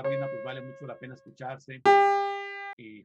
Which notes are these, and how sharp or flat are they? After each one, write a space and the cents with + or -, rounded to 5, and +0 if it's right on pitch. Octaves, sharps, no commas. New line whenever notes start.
C#5 -35
G4 +30